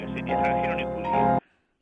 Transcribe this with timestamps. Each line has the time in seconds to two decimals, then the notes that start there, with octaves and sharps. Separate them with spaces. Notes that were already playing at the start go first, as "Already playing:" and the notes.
Already playing: C#2 C3 F3 G#3
0.28 C#2 C3 F3 G#3 F5 G#5
1.05 A#5
1.13 C#2 C3 F3 G#3 F5 G#5